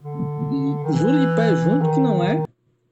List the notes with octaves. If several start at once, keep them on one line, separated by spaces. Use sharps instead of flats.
D3
D#3
E3
D#3